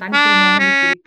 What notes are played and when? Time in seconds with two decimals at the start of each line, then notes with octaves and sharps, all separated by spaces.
0.13 D4
0.59 C#4